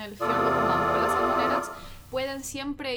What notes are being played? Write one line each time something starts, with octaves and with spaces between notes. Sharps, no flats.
E2 C3 F4 A4 D5 D#6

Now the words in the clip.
el fiordo Comau con las salmoneras, pueden siempre